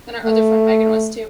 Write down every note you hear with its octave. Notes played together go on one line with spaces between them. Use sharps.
A3